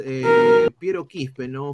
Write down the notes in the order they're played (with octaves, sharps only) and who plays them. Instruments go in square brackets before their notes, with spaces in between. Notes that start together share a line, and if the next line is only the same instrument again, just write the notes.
[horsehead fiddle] A#4